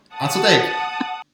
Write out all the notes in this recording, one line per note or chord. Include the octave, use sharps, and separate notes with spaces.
F#5 A5 D#6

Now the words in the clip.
A co teď?